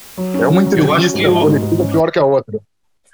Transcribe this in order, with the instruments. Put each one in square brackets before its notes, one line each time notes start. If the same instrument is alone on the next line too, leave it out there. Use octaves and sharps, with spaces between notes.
[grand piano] F#3
C#4
F#4
F#3
C#4
F#4
G#2
F#4
G#2
G#2
C#4